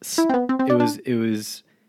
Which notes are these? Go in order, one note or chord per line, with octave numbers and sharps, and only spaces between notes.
E4
C4
B3
C4
C4
D4
D4